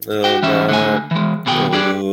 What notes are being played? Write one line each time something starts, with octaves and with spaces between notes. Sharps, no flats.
F#4 G5
E3 G3 C#4 E5
D3 A3 G#5
E3 G#3
D#2 B2 G#4 G5
D4 G4 G#4 D5